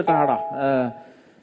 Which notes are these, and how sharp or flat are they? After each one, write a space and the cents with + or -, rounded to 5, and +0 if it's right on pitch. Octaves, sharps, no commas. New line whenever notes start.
A4 +0 E5 +0 G#5 +0